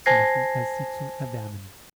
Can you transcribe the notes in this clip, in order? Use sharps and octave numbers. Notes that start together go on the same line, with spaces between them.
C5 G#5 A5 G#6 A#6 C7